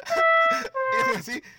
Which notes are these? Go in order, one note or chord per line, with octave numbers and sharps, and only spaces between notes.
E5
C5